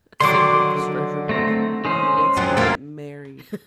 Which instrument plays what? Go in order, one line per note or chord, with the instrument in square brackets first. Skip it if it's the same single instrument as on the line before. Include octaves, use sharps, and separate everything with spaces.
[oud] D3 D#3 F#3 [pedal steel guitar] C6 D6
[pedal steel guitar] A3 C4 A#5
G#3 C#4 C5
[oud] F2 F3 F#3
[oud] E3 A#3 [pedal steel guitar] A4 F5